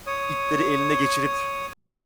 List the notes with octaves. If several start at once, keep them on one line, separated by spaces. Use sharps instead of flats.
C#5 D#6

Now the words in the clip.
ipleri eline geçirip